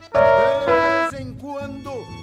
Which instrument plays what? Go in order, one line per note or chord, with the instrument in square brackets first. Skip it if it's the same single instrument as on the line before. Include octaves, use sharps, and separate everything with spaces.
[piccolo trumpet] A#4 [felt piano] C#5 D5 E5
[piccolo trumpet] E4 [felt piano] B4